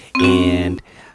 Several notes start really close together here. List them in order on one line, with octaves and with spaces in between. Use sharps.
C4 F#4 C#4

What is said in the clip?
and